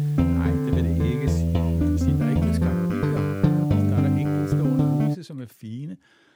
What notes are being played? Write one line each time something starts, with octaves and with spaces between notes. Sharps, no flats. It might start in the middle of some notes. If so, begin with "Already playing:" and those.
Already playing: D3
E2 C4
D3
E2
D3
E2
E2
E2 D4
C4
D3
A#3
E2
A3
G2 F3
G2
D3
G2
D3 F3
G2 A3
D3 C4
G2
D3
C4
D3
A3